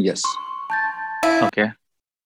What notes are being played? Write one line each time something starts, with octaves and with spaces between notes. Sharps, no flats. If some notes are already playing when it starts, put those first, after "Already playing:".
C6 C#6
A5 G6 A6
E4 F5